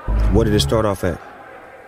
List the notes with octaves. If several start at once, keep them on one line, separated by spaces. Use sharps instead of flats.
G#1
C#2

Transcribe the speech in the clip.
What did it start off at?